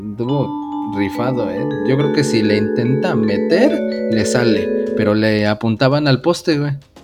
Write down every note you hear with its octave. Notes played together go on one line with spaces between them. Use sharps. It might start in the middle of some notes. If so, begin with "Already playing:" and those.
B5
D4 A5
G#5
D4 A5
A3 B4
D4 A4
G#4
A4
A3 F#4
A4
F#4 G#4
A3 G#4
A4
A3 B4
E5
D5
F#4 C#5
B4
F#4 A4
G#4
A4
G#4
B3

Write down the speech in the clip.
tuvo rifado, ¿eh? Yo creo que si le intenta meter, le sale. Pero le apuntaban al poste, güey.